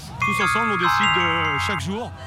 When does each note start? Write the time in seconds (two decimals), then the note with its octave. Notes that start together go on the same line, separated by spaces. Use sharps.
0.22 C#6 D6 C7 D#7
0.39 D#6 F6 G#6 C#7
0.83 G#5 A#5 C6 E6 G6
1.01 B6 C7 F7
1.20 C#7
1.45 C7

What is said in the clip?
Tous ensemble, on décide de, chaque jour